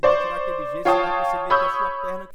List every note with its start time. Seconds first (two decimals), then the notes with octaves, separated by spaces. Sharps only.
0.03 C5 D5 C#6
0.85 F4 C#5 F5 G5 A5 D#6
1.50 C#5 B5 C#6 D#6 E6 G6